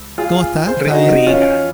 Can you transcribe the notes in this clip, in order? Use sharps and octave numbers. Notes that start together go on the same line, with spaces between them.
F4 G#4
G#4 C5
D#4 F#4
C#4 F4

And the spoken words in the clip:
¿Cómo está? ¿Está bien? Riga.